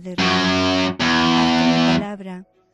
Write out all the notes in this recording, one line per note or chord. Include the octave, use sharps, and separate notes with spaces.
F#2 F#3
E2